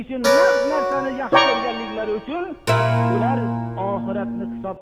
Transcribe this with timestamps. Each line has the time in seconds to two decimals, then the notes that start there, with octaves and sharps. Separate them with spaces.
0.24 C#4 A#4 B4 D5
0.72 F#4
1.32 E4 C#5 D5 G5 A#5 C#6
2.67 A#2 E4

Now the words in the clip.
uchun naqd narsani yaxshi ko'rganliklari uchun ular oxiratni hisob